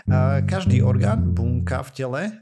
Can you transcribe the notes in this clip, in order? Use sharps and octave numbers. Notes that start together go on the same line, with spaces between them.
G2 D3
G2 B2
F2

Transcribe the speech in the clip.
Každý orgán, bunka v tele